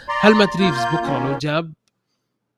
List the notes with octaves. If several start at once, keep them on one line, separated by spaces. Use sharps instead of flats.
D5 A#5 C6
A#3 F4 G6
D#3 A#3 C#4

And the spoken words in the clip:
هل مات ريفز بكرة لو جاب